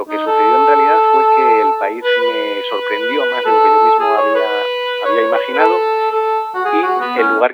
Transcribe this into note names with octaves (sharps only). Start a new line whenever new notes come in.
D#4
A4
B4
B4
A4
G#4
C#5
B4
C#5
B4
B4
A4
A4
F#4
G#4
F#4
B3
C#4